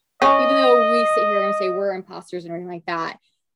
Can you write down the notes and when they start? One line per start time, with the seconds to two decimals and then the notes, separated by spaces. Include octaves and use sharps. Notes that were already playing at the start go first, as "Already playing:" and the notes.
0.22 C#4 D#5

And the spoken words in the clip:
even though we sit here and say we're imposters and everything like that,